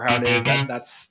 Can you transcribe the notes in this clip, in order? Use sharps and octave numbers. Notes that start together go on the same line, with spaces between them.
B2
A#2
C#3